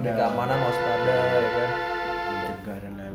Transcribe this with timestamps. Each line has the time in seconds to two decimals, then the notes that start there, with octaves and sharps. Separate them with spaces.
0.18 B4
0.52 F4 A4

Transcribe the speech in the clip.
demi keamanan waspada ya kan mencegah dan lain-lain.